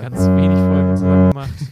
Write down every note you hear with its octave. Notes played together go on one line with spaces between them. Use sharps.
F#2
F#2